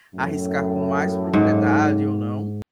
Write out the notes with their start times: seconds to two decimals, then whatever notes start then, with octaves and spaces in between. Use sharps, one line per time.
0.15 F#2 A2
1.33 G#2